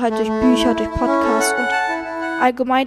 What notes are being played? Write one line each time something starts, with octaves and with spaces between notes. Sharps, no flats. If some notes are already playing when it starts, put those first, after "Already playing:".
A3
A3
E4
E4
E4
E4
C#4
A4
F#5
F#5
A5
E4
E4
F#5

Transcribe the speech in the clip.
halt durch Bücher, durch Podcasts und allgemein